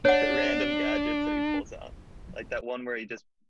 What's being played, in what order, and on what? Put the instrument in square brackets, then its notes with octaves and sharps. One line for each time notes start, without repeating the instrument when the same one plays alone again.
[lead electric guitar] D4 [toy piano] C#5 F#5